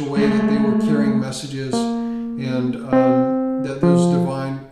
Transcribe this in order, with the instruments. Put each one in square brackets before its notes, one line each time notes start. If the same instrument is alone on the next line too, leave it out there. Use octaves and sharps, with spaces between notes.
[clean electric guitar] G#3 A3
[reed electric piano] A#3
C4
F3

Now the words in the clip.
a way that they were carrying messages and um, that those divine